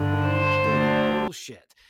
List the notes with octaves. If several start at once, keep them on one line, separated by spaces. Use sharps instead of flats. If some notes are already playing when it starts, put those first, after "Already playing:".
Already playing: G2 D3
C5
D2 D3